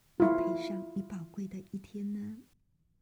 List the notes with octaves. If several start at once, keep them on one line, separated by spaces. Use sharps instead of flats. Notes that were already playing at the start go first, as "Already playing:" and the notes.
E4 F4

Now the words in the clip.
你赔上你宝贵的一天呢？